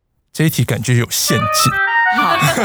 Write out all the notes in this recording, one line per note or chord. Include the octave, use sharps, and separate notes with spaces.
D5
D#5
E6
G4
A#5
F#5
D6
F#4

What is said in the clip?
这一题感觉有陷阱。好，